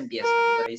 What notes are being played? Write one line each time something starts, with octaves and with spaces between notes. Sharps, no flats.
A#4